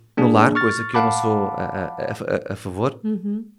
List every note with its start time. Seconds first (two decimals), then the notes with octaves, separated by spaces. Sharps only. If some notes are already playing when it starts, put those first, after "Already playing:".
0.17 A#3 D4 G#4
0.55 C#6 F6 A6
0.94 F5 F#5 A5 B5 D6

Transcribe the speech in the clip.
no lar, coisa que eu não sou a, a- a- a favor, Uhum.